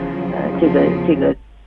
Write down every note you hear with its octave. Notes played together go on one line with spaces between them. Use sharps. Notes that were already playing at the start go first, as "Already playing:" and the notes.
Already playing: E2 C#3 F3
F#3
F3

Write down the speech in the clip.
呃这个这个